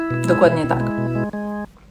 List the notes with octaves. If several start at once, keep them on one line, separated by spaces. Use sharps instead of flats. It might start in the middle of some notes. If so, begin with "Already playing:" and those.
Already playing: E4
B2
G#3
B2
B2
G#3
B2
G#3
G#3